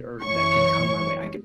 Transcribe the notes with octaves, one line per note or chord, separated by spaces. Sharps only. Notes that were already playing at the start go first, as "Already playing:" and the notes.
F#2 E3 C#5 C#6